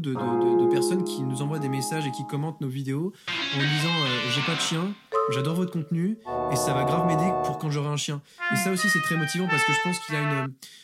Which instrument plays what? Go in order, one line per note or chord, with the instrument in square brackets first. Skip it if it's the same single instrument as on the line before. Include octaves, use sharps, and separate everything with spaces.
[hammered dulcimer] G#2 D#4 F4 G#4
G#4
[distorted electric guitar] E3 F3
C#4
D#4 F#5
C5
D3 D4
D2 C3
[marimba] A4 C#5 C6 D#6 E6
[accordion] D#2 B2 A3 B3 F#4 A5
[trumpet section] F4
D#5
G5
A4
A3